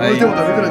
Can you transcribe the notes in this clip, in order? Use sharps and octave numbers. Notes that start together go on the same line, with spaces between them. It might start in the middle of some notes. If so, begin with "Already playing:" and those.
Already playing: C3 C#5
D#3 F5
D#5
C#5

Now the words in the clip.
Ahí, Último capítulo sí.